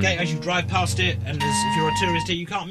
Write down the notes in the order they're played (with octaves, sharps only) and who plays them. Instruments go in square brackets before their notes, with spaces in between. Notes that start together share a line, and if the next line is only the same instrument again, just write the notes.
[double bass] D#3 A#3
F#2 A#2
[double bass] G#3 [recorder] A#5
[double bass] G1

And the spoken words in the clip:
gate as you drive past it, and as if you're a tourist here, you can't